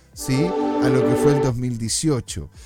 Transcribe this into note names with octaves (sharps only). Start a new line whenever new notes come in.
B3 D4 G4 A4